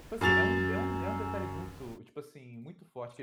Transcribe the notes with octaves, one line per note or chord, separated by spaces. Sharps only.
F#2 G#5 A6 F7